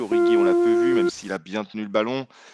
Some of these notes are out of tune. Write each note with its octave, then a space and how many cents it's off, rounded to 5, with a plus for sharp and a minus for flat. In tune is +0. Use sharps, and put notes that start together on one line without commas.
F4 -10